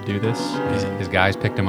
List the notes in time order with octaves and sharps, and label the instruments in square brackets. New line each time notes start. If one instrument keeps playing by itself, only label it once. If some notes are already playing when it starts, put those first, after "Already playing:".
Already playing: [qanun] B2 G3 B3 G4
D4
[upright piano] C#3 [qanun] F#3
[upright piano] D3 [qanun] B3
[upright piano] C#3 [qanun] G4
[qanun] A#3
G4
D4
[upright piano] B2 [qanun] E3
[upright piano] A#2 [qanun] A#3
[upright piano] B2 [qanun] G4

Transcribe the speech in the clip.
do this? his, and his guys picked him